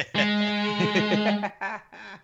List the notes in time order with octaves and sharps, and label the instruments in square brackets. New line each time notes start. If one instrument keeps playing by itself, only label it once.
[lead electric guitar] G#3